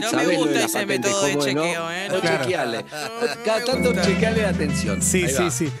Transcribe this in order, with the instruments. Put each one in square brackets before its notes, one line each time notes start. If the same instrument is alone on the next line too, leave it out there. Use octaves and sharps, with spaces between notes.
[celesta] D#4 E4
[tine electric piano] E2 F3 G3 E5 C#7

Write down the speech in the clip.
No sabés lo de las ese patentes, método de cómo ¿no? ¿eh? Vos Claro. chequeale. No Cada tanto gusta. chequeale la atención. Sí, Ahí sí, va. sí.